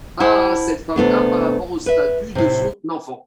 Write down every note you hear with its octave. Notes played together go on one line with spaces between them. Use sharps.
E4 C5 F#5 A5
C3 A3 B3 D4
B4 E5
A2 C3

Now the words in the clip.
à cette femme-là par rapport au statut de son enfant.